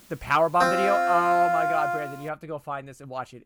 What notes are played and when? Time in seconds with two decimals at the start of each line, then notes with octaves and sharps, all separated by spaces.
0.61 C4 F4